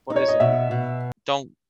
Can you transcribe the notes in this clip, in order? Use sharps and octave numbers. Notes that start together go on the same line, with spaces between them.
D#4
C#5
D#5
B2 E5
B2